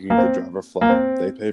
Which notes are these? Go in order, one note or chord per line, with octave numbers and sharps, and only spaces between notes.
A#3
C4
A#3
C4